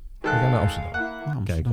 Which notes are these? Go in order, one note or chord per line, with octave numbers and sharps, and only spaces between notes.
D#3 G#3 A4 F5 F#6
A#3 E4 F#5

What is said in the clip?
We gaan naar Amsterdam. Naar Amsterdam.